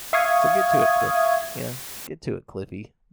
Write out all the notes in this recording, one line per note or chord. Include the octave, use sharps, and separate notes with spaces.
E5 F5 C#6 D#6 G#6